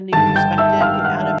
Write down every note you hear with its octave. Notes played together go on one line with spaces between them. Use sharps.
G#1 G2 D3 A5 A6
G5 G6
E5 E6
F5 F6
F#5 F#6